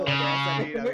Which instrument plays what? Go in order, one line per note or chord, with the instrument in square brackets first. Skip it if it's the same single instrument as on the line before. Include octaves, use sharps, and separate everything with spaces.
[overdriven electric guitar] C#3